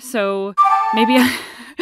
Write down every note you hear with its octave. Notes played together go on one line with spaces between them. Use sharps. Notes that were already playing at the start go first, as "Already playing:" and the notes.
D6
G5
A5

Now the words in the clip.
So maybe I,